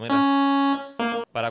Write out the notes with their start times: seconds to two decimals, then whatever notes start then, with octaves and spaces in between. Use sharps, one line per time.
0.10 C#4
0.99 A#3